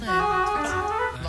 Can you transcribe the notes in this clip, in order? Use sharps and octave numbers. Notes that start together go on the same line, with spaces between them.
F#4
G#4
F#4
G#4
D4
F#4
G#4
A4
B4